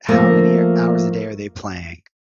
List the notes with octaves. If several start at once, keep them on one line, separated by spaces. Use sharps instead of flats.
F3 A3 A#3